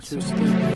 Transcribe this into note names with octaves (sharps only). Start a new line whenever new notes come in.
C3 F#3 A3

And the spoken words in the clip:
そして